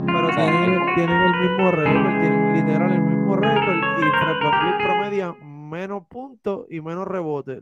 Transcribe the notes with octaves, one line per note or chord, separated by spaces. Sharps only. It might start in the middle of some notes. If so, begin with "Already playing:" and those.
Already playing: C#3 F3 G#3 C4
F4
F#4
F4
F4
F#4
A#4
B4
A4
C#3 E3 G#3 G#4
G4
G#4
G#4
A#4
A4
C#5
C5
A#4
B4
A#4
G4
G#4
G#4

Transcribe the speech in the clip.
Pero O sea, tienen, el- tienen el mismo récord, tienen literal el mismo récord y Fred Van promedia menos puntos y menos rebotes.